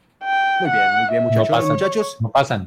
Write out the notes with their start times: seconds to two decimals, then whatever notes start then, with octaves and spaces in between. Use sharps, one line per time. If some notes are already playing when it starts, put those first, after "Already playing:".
0.24 G5
0.68 F#5
1.11 E5
1.55 C#5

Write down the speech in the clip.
Muy bien, muy bien, muchachos. No pasan, muchachos, no pasan.